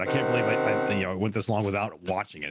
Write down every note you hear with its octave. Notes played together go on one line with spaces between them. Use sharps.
C3 D#3 C4 C#4 F#5